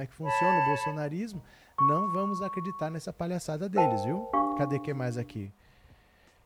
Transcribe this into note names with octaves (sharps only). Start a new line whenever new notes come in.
C#5 A5 B5
C#6
A#4 C5 E5 G5 A5
D4 G4 F5 C#6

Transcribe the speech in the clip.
é que funciona o bolsonarismo. Não vamos acreditar nessa palhaçada deles, viu? Cadê que mais aqui?